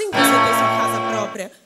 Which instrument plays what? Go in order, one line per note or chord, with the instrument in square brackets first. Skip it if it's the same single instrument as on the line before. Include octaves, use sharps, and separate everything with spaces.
[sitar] A2 A3 C#4